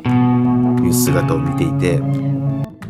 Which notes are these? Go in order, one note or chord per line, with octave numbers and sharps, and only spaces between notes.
B2
C#3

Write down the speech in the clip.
いう姿を見ていて、